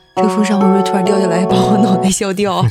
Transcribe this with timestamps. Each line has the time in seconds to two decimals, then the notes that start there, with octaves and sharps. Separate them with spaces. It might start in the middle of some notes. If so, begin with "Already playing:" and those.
0.17 F#3
0.61 A4
1.05 A3
1.49 B2